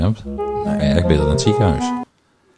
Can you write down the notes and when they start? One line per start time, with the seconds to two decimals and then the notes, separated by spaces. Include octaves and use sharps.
0.23 C#2
0.38 G#4
0.64 G#3
0.81 G#3
1.04 F3
1.19 A#4
1.32 C3
1.45 G#4
1.78 B3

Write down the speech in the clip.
hebt. Nee. Ben je echt beter in het ziekenhuis.